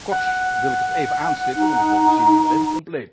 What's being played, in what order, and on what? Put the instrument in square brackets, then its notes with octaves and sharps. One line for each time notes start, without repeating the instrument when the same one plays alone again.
[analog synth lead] F#5
[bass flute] D#4